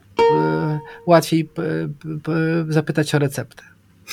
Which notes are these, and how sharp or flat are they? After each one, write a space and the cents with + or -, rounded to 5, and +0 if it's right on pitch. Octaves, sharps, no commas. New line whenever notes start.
A#4 -15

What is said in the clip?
e, łatwiej zapytać o receptę.